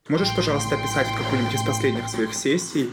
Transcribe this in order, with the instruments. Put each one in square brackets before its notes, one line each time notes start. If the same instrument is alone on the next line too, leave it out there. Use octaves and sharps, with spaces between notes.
[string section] A1 G5 C6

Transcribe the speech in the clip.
Можешь, пожалуйста, описать какую-нибудь из последних своих сессий?